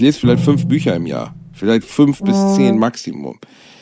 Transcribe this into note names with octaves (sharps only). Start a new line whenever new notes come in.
B2 D#3 F3
G3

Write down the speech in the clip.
lese vielleicht fünf Bücher im Jahr, vielleicht fünf bis zehn Maximum.